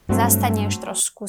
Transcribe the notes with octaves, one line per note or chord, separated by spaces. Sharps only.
G2 F#3 A3 C4 F#4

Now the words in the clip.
zastaneš, trošku